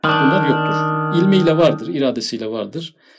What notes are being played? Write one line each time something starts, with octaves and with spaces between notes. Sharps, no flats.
D#3 D4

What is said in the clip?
bunlar yoktur. İlmiyle vardır, iradesiyle vardır,